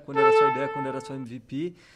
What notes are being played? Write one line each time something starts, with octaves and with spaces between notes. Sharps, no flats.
A4